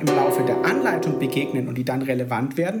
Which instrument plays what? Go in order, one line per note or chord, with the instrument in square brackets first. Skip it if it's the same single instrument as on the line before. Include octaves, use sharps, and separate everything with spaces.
[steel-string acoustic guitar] C3 E3 F#3 D4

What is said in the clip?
im Laufe der Anleitung begegnen und die dann relevant werden.